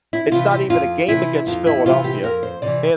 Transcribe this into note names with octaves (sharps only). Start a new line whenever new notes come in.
E4
C3 E3 F4
G4
F2 F4
C3 E3 E4
F2 F4
E4
C3 E3 F4
G4
F2 A#4
C5
C3 E3 D5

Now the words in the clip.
It's not even a game against Philadelphia, mm-hmm. you